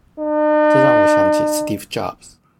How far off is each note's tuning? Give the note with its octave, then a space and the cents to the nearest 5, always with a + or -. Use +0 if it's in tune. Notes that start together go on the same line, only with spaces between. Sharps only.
D#4 -45